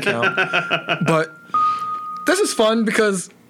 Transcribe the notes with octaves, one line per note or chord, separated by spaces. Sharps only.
F6
D#6